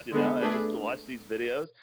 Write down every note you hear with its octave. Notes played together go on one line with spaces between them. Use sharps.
D3 G#3 B3
A3 D4 G#4 B4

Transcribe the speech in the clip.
You know, I just watch these videos.